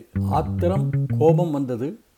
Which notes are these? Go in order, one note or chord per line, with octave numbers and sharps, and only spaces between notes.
G2
D1
G2
F#2
C#3
C#3
A#2
D#3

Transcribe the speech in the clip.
ஆத்திரம் கோபம் வந்தது.